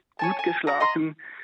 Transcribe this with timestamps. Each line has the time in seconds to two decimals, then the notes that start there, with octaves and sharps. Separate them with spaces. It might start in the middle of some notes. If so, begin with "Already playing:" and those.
0.19 C#5 G#5 A5
0.39 G#5 A5
0.67 F#4 F#5 A#5
0.80 D#5 F#5 A#5 C6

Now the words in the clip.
gut geschlagen.